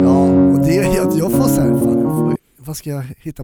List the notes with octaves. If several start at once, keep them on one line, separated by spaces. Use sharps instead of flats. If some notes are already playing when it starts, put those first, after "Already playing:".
Already playing: F#2
C#3
C#3
C#3
F#3
F#2
G#2
A#2
C#3
G#2
C#3
A#2
A#2 C#3
D#3
A#2